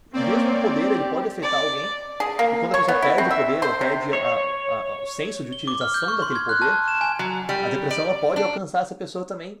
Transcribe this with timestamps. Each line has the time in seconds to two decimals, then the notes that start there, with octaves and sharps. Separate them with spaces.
0.13 A#3 C4 C#4 D5
0.92 G4
1.43 D5
2.20 G#4
2.39 A#3
2.74 C#5
2.88 B3
3.02 E4
3.18 C4
3.31 E5
3.62 C5
3.81 C3
4.13 C#5
5.53 G7
5.67 D6
5.81 F6
5.94 G6
6.08 C#6
6.22 C6
6.35 G#6
6.49 F#6
6.62 A5
6.88 E7
7.01 G#5
7.19 F#3
7.49 G3
7.91 D5
8.36 D4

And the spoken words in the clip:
mesmo o poder ele pode afetar alguém, e quando a pessoa perde o poder ou perde a, a, o senso de utilização daquele poder, a depressão ela pode alcançar essa pessoa também.